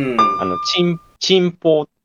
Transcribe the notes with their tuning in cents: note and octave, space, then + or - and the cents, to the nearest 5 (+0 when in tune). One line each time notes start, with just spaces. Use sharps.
D6 +30